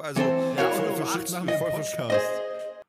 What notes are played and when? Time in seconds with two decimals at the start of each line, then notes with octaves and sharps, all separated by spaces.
0.16 E3 C4 A4 C5
0.58 E4 F#4 A#4 C#5 F5
1.48 D#5
2.10 G#4 C5 D#5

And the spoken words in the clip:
Also Ja, und voll um acht machen wir voll Podcast.